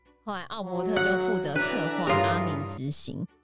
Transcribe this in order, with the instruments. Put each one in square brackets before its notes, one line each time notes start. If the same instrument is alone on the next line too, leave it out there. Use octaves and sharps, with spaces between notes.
[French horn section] F#3
[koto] F#5
[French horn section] D3 E3 [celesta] D4 F#6 [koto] B4 [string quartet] D5 E5 A#5
[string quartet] G2 [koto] F4 A#4 [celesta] G4 C#5 D#6